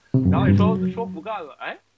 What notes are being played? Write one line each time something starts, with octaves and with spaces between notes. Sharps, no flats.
C3
F#2
C3
G2
F#3